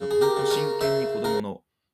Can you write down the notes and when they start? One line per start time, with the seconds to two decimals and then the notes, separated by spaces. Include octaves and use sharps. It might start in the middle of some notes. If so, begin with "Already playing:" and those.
Already playing: C#3
0.11 G#4
0.21 G4 A#4
0.37 C#3
0.51 A#4 C#5
0.81 C#3 C5 E5
1.24 C#3 A#4